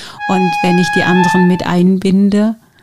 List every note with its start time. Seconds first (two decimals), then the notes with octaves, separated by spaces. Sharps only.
0.20 G#5
0.84 G#5
1.15 A5